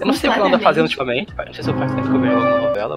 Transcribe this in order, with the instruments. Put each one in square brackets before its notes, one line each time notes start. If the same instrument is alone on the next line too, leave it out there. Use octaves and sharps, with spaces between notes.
[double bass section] G#1 C3 C#4
[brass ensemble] D5